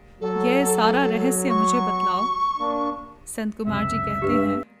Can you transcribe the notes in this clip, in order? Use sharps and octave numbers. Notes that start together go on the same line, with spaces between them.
F#3 A4
C#6
A#3 D4
C#2 F#2 C3 E5
G2 G4 B4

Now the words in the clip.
यह सारा रहस्य मुझे बतलाओ। संत कुमार जी कहते हैं,